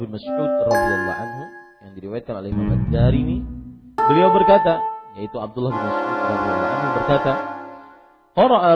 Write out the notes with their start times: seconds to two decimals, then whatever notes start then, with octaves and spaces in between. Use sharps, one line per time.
0.24 C4 D5
0.71 F4 G#5 G#6
2.52 G#2
2.68 B1
2.87 D#2
2.99 B1
3.13 B3
3.98 A4
5.69 G#2 C#4 D4 F4